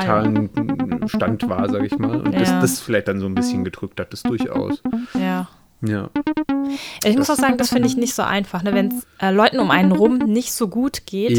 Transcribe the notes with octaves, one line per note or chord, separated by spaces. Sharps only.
D4
D4
D4
C#4
C4
B3
A3
A3
A#3
B3
B3
C4
C#4
D4
C#4
D#4
D4
C#4
C4
B3
B3
C4
C#4
D4
C4
A#3
B3
C4
D4
D#4
D#4
C#4
C4
B3
B3
B3
C4
B3
D4
D4
D4
D#4
D#4
D4